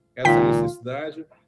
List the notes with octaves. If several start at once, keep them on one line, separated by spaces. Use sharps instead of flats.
C#2 A#2 D#3 F4 G5 B6